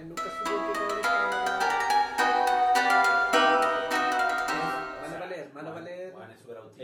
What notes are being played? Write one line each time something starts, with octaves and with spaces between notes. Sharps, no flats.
E5
E4 G#4 C#5
D#5
E5
G#4 B4 D#5 F5
F#5
G5
G4 A#4 D5 G#5
A#5
A#5
G#5
D#4 F#4 B4 D#5 G5
F#5
G4 B4 D5 F#5
F5
F5
D#4 G4 B4 E5
D#5
D#4 F#4 B4 D#5 E5
F#5
F5
E5
F5
D#4 G4 C5 E5